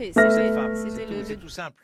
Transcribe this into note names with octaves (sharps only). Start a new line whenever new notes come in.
A3 B3 E5 F6 A#6